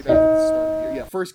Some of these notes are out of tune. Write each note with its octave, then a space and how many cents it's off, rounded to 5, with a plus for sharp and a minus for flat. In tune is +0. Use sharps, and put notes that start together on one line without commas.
D#4 +25